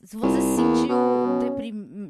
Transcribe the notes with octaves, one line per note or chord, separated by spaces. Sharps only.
C2 F4
E2 A#3
B2 B3
C#4